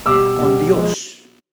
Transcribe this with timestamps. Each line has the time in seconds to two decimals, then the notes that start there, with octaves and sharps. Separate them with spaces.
0.06 B2 G3 D6 E6
0.39 B2 G3
0.74 F3 G#3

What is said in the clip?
con Dios.